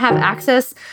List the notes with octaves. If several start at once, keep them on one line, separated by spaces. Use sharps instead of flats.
D#3 F#3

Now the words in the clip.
have access